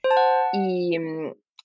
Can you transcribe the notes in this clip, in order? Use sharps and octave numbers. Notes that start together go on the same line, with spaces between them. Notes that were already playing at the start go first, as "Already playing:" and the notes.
C5
A5
F#5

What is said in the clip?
Y,